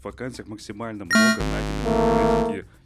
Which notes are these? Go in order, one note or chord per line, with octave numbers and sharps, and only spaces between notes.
A3 F6 A#6
G#1
E3 A3 A#3